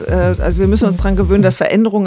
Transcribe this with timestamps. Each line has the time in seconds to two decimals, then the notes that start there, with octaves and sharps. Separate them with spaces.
0.09 C#2
0.23 F#2
0.39 G1
0.52 G#1
0.64 D2
0.81 F3
0.99 G1
1.22 C#2
1.39 B2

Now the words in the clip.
äh, also wir müssen uns daran gewöhnen, dass Veränderungen